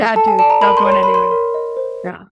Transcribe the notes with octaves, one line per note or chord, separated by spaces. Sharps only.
A4 A5
G#5
D5 A5
A#5
A#4 B5
C6
C#5
C6
B5
A#4
C6
A#4
D#5
C5